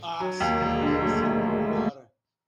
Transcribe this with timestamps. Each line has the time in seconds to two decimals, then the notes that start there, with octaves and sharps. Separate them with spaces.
0.20 F#3
0.40 D#2
0.48 A#3
0.61 E1
0.75 G#3
0.81 D3
1.01 F#3 A3
1.22 D#2